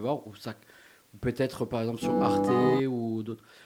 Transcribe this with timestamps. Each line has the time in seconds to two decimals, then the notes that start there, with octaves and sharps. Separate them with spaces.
2.02 G1 E3
2.17 G2
2.47 G#3 B3 D#5
2.61 D#3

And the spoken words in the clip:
voir, ou peut-être par exemple sur Arte ou d'autres,